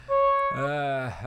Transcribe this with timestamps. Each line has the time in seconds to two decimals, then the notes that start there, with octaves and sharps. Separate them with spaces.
0.10 C#5